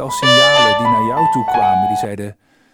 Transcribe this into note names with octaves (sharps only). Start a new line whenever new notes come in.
B5
D5
A5
B5
A5
F#5
G#5
F#5